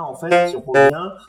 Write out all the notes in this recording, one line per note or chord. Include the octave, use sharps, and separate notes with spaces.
F3
C#3